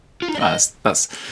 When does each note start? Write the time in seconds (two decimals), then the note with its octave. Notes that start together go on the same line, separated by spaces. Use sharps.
0.22 F4
0.28 D#4
0.35 D4
0.41 D#5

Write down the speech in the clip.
Well, that's that's